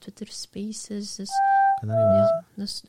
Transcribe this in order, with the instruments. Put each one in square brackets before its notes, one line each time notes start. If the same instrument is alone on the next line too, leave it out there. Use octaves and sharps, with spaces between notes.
[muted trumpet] G5
E5